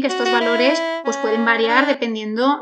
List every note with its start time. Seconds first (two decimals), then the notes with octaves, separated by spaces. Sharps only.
0.09 F#4
0.25 F#4
0.41 E4
1.05 C#4
1.63 C#4
1.68 D4